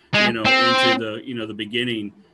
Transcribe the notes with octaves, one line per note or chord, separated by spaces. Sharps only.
G#3
C4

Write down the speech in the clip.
you know into the you know the beginning,